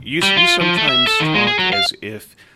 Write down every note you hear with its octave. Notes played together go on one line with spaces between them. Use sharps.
G3
F4
F3
A3
E5
A4
D#3
G#3
G#4
F#3
F5